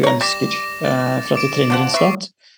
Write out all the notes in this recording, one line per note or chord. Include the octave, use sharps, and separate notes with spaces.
C#5 A#5
G3 D6 A#6 E7
A6
D6 D7 E7
D3 F3 F#5
B4 E5 C#6 C7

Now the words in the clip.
vi ønsker, eh, for at vi trenger en stat,